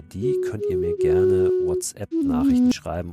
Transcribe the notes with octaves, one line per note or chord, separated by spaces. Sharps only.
F#4
G#4
F#4
G#4
F#4
E4
C#4
B3
C#4
B3